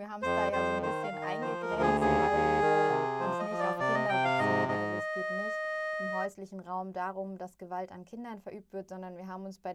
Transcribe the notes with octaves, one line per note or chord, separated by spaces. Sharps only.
F2 C5
F2 C5
D#3 C5
F5
D#3
D#5
F3 C5
A#4
D2
G#4
D#2 G#4
D#2
D#3
C3
F3 C5
D#5
F3
D5
C3 D5
D#5
C3 G5
F5
G#2 D#5
G#2 D#5